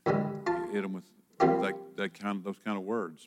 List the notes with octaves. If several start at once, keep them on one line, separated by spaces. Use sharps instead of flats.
A2 D3 G3 G#3
F4 A5
G3 A#3 C4 F4 G4